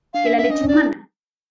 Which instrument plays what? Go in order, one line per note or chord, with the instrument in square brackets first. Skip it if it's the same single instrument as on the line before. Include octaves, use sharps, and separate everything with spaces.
[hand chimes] D4 [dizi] F5
[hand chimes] D4 [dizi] E5
[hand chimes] C#4 [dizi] E5
[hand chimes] D4 [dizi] D#5
[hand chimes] D4
[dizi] D5
[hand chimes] E4